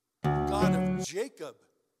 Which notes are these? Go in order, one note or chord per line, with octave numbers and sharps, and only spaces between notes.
D2
F#3